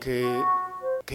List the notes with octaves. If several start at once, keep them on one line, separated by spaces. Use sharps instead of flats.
F#4
C5